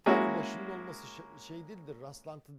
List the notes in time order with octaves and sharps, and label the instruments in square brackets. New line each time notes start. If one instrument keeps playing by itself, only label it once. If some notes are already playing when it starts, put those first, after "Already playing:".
[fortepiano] G#3 A#3 C#4 E4 F#4